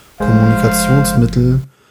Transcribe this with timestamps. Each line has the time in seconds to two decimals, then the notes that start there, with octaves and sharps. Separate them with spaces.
0.20 G1 F3 G#3 C5 F5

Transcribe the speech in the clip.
Kommunikationsmittel